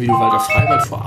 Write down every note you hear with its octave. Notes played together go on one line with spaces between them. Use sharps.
G5 C6
D#6
D#5 C#7 E7
F5 E6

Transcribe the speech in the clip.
wie du Walter Freiwald vor